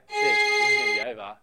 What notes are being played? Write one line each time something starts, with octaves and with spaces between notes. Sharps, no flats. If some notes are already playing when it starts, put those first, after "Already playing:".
G#4 C7